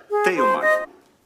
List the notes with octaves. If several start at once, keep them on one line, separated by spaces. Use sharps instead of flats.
G#4
C5
D#5